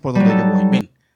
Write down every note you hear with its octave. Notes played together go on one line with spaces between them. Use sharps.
F#3 G3 D#4 A4